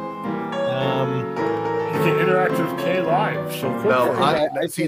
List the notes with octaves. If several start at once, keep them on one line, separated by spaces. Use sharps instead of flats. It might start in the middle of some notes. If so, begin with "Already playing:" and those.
Already playing: E3 G#3 C4 C5
E3 G3 A#3
C#5
C#3 F#3 A#3 A4
A2 E3 A3 A#4
A#4
A4
D#3 F#3 A3 C4 A4
C#3 F3 A3 C4 C5
C#5
D#3 F#3 B3
D5
A#2 G3 A#3 C5
F#4
D3 G3 A#3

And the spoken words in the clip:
Um, You can interact with Kay live. So cook No. I, I- I see.